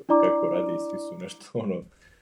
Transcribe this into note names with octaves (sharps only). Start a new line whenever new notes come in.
D4 E4 D5 A#5 D6